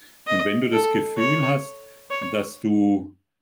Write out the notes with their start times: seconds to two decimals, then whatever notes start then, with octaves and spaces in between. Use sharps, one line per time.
0.27 D#5
0.72 A4
1.18 C#5
2.10 C#5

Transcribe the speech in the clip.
Und wenn du das Gefühl hast, dass du